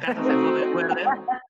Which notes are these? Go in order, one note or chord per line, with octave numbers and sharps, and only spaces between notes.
A3 C4 D#4 F#4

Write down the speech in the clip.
cartas de Joven Werder